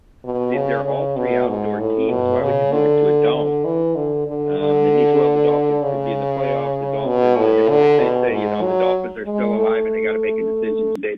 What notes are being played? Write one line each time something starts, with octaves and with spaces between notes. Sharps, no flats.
B2
C#3
C#3
B2
G#2
A2
B2
C#3
D3
D3
E3
D3
D3
D3
C#3
B2
A2
D3
B2
G#2
F#3
G#3
A3